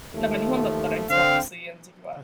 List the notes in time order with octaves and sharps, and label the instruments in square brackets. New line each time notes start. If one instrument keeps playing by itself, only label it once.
[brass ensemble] D#2 F3 A3
[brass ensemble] D3 C4 [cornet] F5